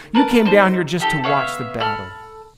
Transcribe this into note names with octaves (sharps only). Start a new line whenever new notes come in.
A#4 B4 A5
D#4 C5
D#4 G4 A4
B3 C#5 E5 F5
A4 B5 F6